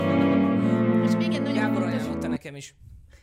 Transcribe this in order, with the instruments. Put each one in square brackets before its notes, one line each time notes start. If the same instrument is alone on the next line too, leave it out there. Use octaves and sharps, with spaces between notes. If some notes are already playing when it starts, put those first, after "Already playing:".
Already playing: [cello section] G2 E3 G3 A#3 C#4
A#2 F3 A3
A#2 A3 C#4
E2